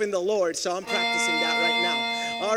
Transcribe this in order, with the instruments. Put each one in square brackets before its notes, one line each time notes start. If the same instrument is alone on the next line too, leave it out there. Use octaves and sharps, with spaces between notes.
[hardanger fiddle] A#3 F5